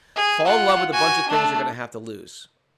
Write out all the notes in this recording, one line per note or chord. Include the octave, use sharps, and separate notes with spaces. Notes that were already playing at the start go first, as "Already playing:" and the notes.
G#4
F4 F#5
F#4 G#5
A3 D4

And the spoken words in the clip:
Fall in love with a bunch of things you're going to have to lose.